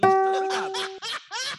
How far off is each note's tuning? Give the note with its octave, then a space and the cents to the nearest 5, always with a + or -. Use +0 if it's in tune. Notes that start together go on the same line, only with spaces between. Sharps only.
G4 -35